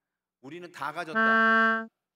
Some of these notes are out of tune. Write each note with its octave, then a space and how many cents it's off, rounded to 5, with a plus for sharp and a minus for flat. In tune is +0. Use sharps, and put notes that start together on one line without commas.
A3 +30